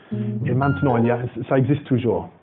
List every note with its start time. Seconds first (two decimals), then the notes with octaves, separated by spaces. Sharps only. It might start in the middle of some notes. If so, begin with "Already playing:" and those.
0.11 A#2 G#3 A3
0.40 G#2 B2 D3 D#3 F#3
0.61 F#2 F6
0.89 A4 B4 G5 G#5
1.01 F#4 A#4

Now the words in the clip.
Et maintenant, il y a, ça existe toujours.